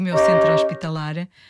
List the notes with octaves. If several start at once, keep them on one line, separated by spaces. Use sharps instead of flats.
C#4 G4 A#4 D#5